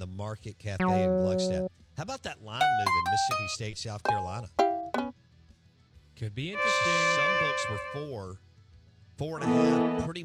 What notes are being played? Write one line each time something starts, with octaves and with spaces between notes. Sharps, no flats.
F#3
F#5
C6
G5
D#5
C5 G#5
E4 G4 F5
B3 C#4
C5 D5
E3 A#3 B3 A4 D#5